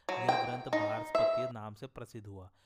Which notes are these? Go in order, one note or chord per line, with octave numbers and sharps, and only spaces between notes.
F#3
G5
D#4
E5